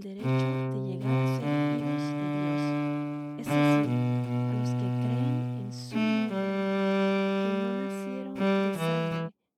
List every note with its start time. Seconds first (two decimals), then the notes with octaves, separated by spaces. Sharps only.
0.22 C3
1.03 C3
1.43 D3
1.84 D3
3.47 D3
3.88 B2
4.29 B2
5.92 A3
6.33 G3
8.37 G3
8.78 E3